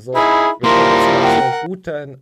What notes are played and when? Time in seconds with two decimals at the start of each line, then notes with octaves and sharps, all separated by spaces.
0.15 D#4 E4 G#4 B5
0.64 F3 G3 A#3 E4 A#4 C6
1.23 A#4 F#5 G5